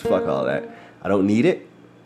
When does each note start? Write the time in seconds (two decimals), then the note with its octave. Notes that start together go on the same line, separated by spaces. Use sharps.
0.05 A#3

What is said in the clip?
Fuck all that. I don't need it.